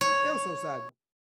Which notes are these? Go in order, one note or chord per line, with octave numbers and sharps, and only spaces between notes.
C#5